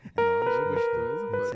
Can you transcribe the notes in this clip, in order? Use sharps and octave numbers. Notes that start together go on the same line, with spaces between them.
A#4
A#4
B4
A#4
B4